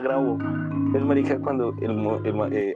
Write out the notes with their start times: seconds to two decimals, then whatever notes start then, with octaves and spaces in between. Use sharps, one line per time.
0.10 D#3 C#4 F4
0.25 G#2
0.40 D#3 B3 D#4
0.55 D#3
0.71 G#2 A#3 C#4
0.86 G#2 B3 D#4
1.01 D#3 C#4 F4
1.17 D#3 D#4 F#4
1.32 D#3
1.47 D#3
1.63 G#2
1.78 G#2
1.93 D#3 D#4 F#4
2.09 G#2 F4 G#4
2.24 C#3 D#4 F#4
2.39 C#4 F4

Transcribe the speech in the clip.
grabó. El marica cuando el, el eh,